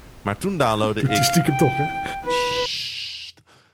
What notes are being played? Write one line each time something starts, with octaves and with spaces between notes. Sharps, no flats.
F5
G5
B4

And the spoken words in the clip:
Maar toen downloadde ik... Stiekem toch, hè? Sst.